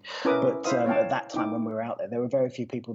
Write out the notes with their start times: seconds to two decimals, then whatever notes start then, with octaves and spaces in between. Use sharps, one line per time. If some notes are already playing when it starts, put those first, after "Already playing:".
0.25 C#4 E4 A#4 B4 D6 D#6
0.65 E4 C5 E5 F5 D#6
0.86 C#5 F5 G5 A5
1.36 D#4 E4 G5 D6